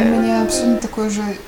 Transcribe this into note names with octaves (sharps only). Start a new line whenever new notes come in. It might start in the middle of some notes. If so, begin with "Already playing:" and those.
G4
F4
D#4
C4